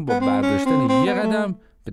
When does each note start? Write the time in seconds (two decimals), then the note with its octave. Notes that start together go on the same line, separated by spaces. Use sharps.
0.09 B3
0.20 C4
0.42 C#4
0.65 C4
0.89 C4
1.06 B3
1.23 A3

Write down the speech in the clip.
با برداشتن یه قدم به